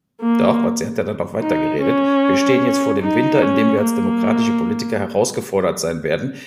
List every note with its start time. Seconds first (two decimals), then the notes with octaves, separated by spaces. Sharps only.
0.21 A#3
1.41 D#4
1.82 C#4
3.02 D#4
3.42 C#4
3.82 A#3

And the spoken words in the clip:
Doch, sie hat ja dann noch weiter geredet. Wir stehen jetzt vor dem Winter, in dem wir als demokratische Politiker herausgefordert sein werden,